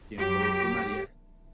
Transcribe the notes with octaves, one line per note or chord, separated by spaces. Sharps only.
F#2 F#3 G4